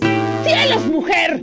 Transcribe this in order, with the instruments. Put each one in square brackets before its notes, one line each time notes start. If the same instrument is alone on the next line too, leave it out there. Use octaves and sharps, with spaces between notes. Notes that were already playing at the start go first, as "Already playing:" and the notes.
[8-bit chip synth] A2 [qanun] E4 G4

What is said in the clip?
¡Cielos, mujer!